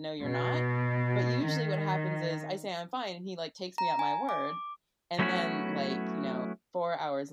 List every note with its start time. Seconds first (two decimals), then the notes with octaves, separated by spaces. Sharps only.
0.25 B2
1.46 D#3
3.78 A#5
3.99 G#5
4.29 D6
5.19 F#3 A3 B3 C#4 E4 F#4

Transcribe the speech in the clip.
no, you're not. But usually, what happens is I say I'm fine and he like takes me at my word, and then like you know, four hours